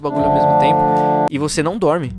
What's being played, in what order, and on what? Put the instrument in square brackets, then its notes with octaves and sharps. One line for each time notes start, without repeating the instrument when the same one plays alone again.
[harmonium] D3 F3 A3 D4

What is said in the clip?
bagulho ao mesmo tempo. E você não dorme.